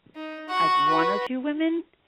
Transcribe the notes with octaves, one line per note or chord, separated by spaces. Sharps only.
D#4
F#4 F#5 C#6
F#4 B4